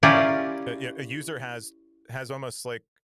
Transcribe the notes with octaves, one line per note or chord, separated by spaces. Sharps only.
C#4 E4 F4 G4 A#4 D5